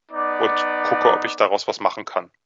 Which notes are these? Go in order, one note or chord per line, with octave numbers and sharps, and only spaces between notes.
B3 D#4 D5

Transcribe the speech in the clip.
und gucke, ob ich daraus was machen kann.